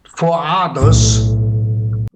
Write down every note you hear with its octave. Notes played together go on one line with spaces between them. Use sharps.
B1 A2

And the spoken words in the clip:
for others,